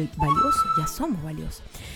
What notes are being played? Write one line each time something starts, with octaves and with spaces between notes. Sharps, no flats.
A5
C#6
E6